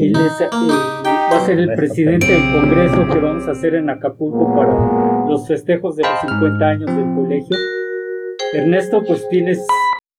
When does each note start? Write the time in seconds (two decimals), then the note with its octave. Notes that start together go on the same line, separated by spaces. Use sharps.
0.15 D#4
0.52 A#3
0.69 D#4 G4 D#6
1.05 D#4 G4 G5
1.31 B1 C5
2.21 B1 C#3 C4 G4 C#5 D7
4.30 A#2 F#3 G#3 A#3 B3
6.03 C5 D#5 F5 G5 A5 B5
6.28 G#2 F6
6.87 F3 C4
7.52 F#4 A#4
8.39 G#4 C5 G5
9.69 B5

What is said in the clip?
Él es, va a ser el presidente del Congreso congreso que vamos a hacer en Acapulco para los festejos de los 50 años del colegio. Ernesto, pues tienes